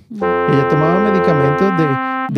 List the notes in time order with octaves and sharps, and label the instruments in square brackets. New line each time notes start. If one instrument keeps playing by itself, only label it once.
[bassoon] F2 [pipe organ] C4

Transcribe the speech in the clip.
Mm. Ella tomaba medicamentos de,